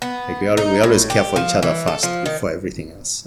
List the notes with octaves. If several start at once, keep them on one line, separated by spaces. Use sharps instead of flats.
B3
D#4
A2
G4
F3
E3
A4
F3
D#3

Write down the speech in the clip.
like we always, we always care for each other first before everything else.